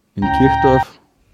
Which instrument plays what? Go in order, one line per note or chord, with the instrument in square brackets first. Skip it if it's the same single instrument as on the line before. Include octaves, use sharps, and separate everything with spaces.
[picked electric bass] C#2 A2 C#4 [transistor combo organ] G5 A#5